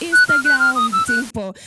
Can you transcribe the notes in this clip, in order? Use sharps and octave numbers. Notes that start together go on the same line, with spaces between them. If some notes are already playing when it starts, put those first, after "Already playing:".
F#6
F6
F#6
F6
D#6
E6
F#6